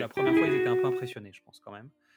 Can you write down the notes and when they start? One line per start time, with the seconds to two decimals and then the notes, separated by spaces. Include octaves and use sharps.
0.17 G4
0.27 E4
0.37 G#4
0.47 F#4